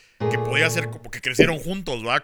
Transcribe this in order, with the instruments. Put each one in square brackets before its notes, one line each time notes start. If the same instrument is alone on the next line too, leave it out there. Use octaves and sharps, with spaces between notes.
[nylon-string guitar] A#2 A3 A#3 G#4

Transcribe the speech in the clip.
que podía ser como que crecieron juntos, ¿verdad?